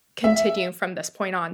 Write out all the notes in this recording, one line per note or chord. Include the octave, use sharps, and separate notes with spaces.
E5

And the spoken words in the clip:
continue from this point on.